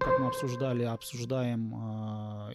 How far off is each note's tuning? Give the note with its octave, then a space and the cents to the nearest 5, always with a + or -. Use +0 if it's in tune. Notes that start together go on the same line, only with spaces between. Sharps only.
C5 -15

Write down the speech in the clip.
как мы обсуждали, обсуждаем э,